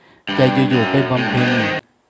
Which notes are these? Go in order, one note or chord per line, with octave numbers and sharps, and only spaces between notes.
G2
F#2
A2
G2
B2
C3
D#3